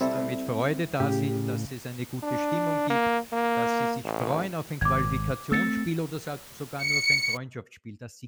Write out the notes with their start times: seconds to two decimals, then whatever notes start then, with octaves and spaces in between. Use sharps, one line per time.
0.01 G3 C4 E4 A4
1.00 A2 C#3 G4
2.23 D4
2.90 A#3
3.32 A#3
4.05 A1
4.81 G#1 D6 G#6
5.52 A3 A#3 C4 E6 A6 C#7
6.78 C#7